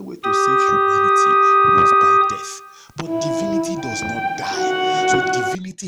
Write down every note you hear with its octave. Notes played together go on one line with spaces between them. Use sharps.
G4 D#6
E4
G5
F#4 F#5